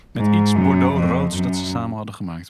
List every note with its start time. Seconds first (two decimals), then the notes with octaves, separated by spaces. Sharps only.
0.17 G#2
0.55 F#2
0.94 F2
1.33 F#2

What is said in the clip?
Met iets Bordeaux roods dat ze samen hadden gemaakt.